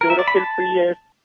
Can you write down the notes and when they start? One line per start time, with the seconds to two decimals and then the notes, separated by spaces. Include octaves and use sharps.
0.01 A#4
0.10 E5
0.19 D5
0.28 B5
0.36 A5